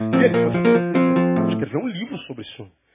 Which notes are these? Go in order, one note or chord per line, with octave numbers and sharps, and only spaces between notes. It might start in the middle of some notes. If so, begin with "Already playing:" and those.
Already playing: A2
F3 C4
A#2 A#3
F3
A#3
F3
F3 C4
F3
A2